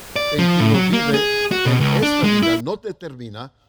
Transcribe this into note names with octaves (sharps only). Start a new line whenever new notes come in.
D5
F3
A2
F#3
A#3
G#4
F#4
B2
C#2
D4
G#3
E4